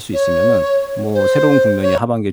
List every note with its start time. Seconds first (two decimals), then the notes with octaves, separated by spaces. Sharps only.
0.13 C#5
1.14 C5
1.82 C#5